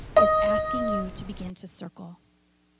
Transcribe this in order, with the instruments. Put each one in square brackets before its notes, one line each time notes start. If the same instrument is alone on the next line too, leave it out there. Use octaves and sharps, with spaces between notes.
[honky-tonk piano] D#5